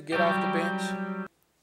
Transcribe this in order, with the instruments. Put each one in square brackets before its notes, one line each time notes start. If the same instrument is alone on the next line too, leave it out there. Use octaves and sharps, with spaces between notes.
[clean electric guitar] F#3 G3 G4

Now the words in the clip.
get off the bench.